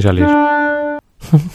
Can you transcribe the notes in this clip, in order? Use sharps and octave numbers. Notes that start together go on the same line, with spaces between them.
D4